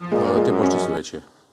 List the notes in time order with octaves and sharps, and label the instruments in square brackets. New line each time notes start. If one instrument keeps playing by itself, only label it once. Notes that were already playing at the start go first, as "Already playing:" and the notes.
Already playing: [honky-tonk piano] F3
[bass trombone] A#2 [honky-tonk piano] G#3
[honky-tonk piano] G#3
[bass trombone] F#2
[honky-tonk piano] C#4